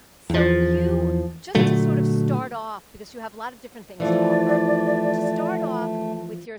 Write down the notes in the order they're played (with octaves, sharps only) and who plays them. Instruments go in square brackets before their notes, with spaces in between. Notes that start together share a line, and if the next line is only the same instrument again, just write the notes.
[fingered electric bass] E2 F3
A#2 D3 F#3 A3
[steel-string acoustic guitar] E3 F3 [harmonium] A3 [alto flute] D5